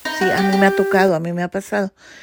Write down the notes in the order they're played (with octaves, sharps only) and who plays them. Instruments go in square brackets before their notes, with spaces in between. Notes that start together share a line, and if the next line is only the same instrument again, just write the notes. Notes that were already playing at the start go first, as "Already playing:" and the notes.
[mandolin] D#4
F#4
G4
G4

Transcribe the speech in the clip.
Sí, a mí me ha tocado, a mí me ha pasado.